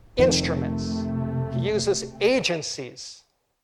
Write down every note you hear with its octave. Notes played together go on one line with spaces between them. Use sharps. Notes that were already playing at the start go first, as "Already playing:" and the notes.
F2 C3 D#3 A3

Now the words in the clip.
instruments, he uses agencies